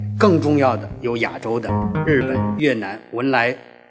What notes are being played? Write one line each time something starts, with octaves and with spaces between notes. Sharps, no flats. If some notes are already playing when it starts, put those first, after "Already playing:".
Already playing: G#2
C3
G#2
F#3
D#3
C#3
C3
G#2